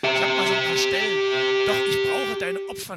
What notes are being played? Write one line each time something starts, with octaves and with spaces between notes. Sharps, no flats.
G4 E5